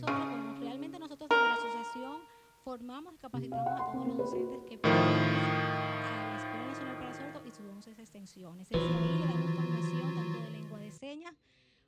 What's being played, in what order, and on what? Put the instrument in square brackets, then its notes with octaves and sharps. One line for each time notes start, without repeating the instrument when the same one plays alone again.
[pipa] C#3
A#4
[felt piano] C3
F5
F#5
C6
C4
A#3
B4
F#4
[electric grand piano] A2 D#3 F3
[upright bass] C3 D#3 [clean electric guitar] E3 [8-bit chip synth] F#3 F4 F#4 [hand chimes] B4 C5